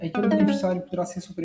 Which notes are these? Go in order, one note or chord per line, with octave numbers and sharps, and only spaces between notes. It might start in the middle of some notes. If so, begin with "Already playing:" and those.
B3 B4
A#3 A#4
D#4 D#5
D4 D5
C#4 C#5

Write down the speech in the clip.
Aquele aniversário poderá ser super